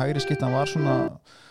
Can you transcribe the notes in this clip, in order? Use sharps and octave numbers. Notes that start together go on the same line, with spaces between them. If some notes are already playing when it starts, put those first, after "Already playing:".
Already playing: F4
G4
G4
E4 G4
D4
E4